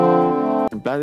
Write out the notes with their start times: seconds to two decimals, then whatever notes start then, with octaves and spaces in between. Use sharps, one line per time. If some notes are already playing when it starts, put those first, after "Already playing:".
Already playing: D3 F3 C4
0.37 A3